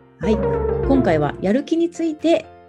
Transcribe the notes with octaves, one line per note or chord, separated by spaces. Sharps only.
C#2 A#4
C#5
C#3 G3 A#4
C#2 A4
C#3 G3 G4
A#1 F4
E4
A#2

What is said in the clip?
はい。今回はやる気について